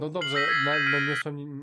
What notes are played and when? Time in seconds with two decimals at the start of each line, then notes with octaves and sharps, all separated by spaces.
0.21 F6 C7 F#7
0.34 D#6 E6 G6 A#6 B6 D#7
0.48 E6 G#6 A6 B6 C7
0.71 G6 G#6 D#7
0.86 E6 F6 G#6 B6 D7 D#7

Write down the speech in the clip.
No dobrze, na, no niosłem, nie,